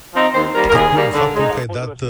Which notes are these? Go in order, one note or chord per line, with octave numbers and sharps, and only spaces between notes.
F3 C4 D#4
D#2 C5
D#3 G3 A#3 A#4
A#4
D#2 G#4
D#3 G3 A#3
D3
G#3 D#4